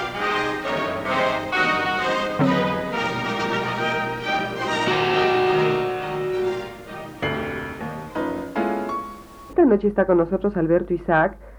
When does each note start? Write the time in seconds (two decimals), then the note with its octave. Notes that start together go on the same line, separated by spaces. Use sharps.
0.14 G#3
0.65 A2
1.05 C3
1.53 F#4
1.85 F#4
2.39 D3 F#3 C4
4.88 F#4 D5
7.22 F1 D2 A3 C7 F#7
7.81 D#2
8.15 F#1 F3 D#4 B4
8.55 G#3 B3 C#4 E4 F4 A4
8.89 C#6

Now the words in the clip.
Esta noche está con nosotros Alberto Isaac,